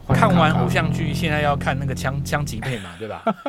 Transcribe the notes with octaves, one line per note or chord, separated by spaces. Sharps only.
F1 C3 F3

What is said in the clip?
看完偶像剧，现在要看那个枪枪击片嘛，对吧？